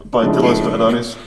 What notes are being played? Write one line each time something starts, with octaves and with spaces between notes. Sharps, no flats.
A2 C#3 F3 G#3 D4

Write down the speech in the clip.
paitsi loistoedarissa.